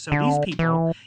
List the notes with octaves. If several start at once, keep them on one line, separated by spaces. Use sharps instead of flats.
D3
E3